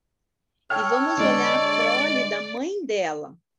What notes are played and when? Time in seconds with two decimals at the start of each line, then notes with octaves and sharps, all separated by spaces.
0.70 A4 C#5 G5 F6
1.18 D3 G#3 D5